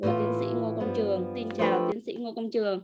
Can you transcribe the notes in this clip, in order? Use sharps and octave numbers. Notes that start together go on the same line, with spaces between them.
A2 E3 B3 F4
G2 F3 B3
F3 A3 D4 G4 B4